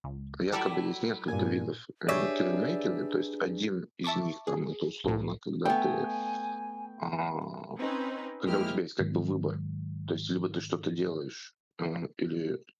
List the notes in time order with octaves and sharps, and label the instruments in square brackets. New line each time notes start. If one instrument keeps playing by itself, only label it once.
[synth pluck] C#2
[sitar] F#3 A3 E4 [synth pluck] G4 A4 D5
[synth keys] G2 G#5 [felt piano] A#2
[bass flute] D4 [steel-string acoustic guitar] G4 G#4 B4 [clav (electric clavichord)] C#5 [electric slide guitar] D5 E5
[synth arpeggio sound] E5 A5 C#6 D6
G#4
C2 A2
[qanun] A3 B3 [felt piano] G5 [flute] G#5
[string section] C4 C#4 D#4 B4
F2 G#3 A#3 E4 G4 F6
[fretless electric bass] G#2 D#3 F#3 G#3